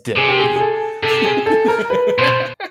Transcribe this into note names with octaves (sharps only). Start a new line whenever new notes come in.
C3 G#4
G4
G#4
G#4
A4
C3 A4
G#4
A4
A#4
B4
B2 C5